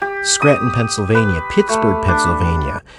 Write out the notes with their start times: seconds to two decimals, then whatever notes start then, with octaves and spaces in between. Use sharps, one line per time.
0.02 G4
0.42 D#6
1.15 B4
1.69 A3
2.08 D4